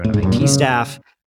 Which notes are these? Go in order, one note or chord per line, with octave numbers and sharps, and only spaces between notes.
A2
G#2
F#2
A#2
C#3